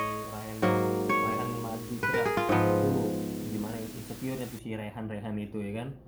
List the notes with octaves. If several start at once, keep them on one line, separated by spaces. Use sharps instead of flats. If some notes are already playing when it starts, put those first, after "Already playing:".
Already playing: C#5 D#5
G#2 F#3 A#3
C#5
B4
A#4
G#4
F4
G#2 F3 B3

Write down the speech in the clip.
Ryan Rehan Maditra tuh gimana ya, insecure ya tuh si Rehan Rehan itu ya kan,